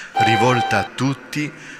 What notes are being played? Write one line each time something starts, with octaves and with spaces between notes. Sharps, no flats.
G5
G5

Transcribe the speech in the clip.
rivolta a tutti,